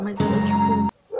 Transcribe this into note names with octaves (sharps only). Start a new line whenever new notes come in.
F#2 C#3 G#3 A#5